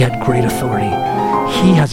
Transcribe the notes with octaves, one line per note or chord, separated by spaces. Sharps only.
A2 F5
F3 A3 C4 F#5
C3 F#5
F3 G#3 G5
C3 G5
G#5
F3 G#3
A#5
C#3 C6
E3 G#3 B3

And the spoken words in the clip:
had great authority. He has